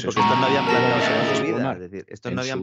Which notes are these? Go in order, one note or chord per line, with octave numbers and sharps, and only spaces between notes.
F#2 B2 A#5 C#6
A#4 A5 A#6
D2 C#3 D#5 E5 A6
G#4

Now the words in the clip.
Sí, porque estos no habían plantado nada en su vida, es decir, estos no habían